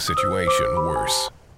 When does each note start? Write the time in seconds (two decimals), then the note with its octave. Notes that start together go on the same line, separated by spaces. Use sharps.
0.08 D#6
0.17 C5 E6
0.47 C5 D6
0.77 G4 B5
0.96 G#5
1.08 G4 A5